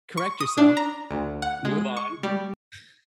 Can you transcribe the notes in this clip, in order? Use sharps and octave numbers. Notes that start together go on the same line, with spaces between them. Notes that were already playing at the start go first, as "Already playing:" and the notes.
C#6
D#6
D4
A#5
D2
F#5
G#3
C#6
G3